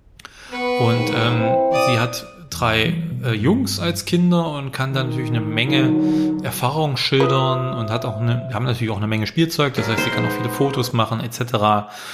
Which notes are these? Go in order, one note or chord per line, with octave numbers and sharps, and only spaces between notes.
B3 B4 C#6
D#2 G#2 D#3
C4 E4 C5
D5 D#6
E1
E3 F#3 G3
B2
G2
D#3
D3 D#3 F#3
F4 B4 C5 E5 D#6
F#3 G3 A3 A#4
C5
G#3 B3 D#4 G6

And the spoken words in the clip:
Und ähm, sie hat drei äh, Jungs als Kinder und kann dann natürlich eine Menge Erfahrung schildern und hat auch eine, haben natürlich auch eine Menge Spielzeug, das heißt, sie kann auch viele Fotos machen etc.